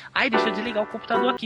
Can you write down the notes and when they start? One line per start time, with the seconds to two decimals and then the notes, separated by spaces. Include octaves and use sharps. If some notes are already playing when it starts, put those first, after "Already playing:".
0.33 F#3 A3 D4 G4 B4
1.14 G3 B3 F#4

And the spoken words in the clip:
Ai, deixa eu desligar o computador aqui.